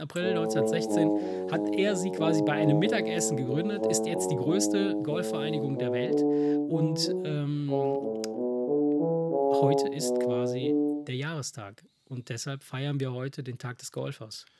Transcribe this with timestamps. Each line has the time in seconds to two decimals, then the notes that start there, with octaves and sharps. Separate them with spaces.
0.22 A2
0.55 A2
0.88 G#2
1.20 F#2
1.53 G#2
1.85 F#2
2.17 G#2
2.50 G#2
2.82 A2
3.47 A2
3.80 A2
4.13 F#2
4.45 G#2
5.10 A2
5.75 B2
6.07 D3
6.72 E3
7.04 F#3
7.70 C#3
8.02 A2
8.35 B2
8.67 D3
9.00 E3
9.31 C#3
9.97 B2
10.61 D3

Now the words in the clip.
April 1916 hat er sie quasi bei einem Mittagessen gegründet, ist jetzt die größte Golfvereinigung der Welt und ähm, heute ist quasi der Jahrestag und deshalb feiern wir heute den Tag des Golfers